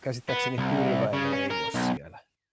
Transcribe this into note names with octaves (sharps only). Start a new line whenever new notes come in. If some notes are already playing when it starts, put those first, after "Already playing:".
B3
C2
C#3
C#4
A#4
B1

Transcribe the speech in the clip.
käsittääkseni Tyrväinen ei ole siellä.